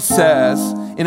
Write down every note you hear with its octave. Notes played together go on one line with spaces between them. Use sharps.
C#3 C4 A4 F5 F#5
G#3 D#4